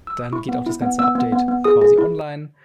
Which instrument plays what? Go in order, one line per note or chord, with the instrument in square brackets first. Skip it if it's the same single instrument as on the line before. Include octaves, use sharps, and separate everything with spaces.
[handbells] E6
D#6
E4 C#6
B3
E4
B3
B3 E6
B3
B3
B3
G#4 D#6
G#4
E4